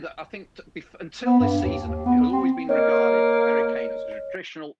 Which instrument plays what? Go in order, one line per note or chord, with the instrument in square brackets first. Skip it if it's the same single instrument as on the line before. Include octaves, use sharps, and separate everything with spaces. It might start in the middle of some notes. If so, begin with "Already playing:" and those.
[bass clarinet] B3
G2
D#2
D#2
B3
C4
[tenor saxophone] A#3 [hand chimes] C#5 D#5 F6